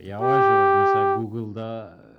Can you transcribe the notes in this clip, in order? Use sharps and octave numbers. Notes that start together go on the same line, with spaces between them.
G4